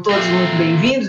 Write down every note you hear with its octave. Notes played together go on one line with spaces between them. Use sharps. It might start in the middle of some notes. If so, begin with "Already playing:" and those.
A#2 C4 A4 E5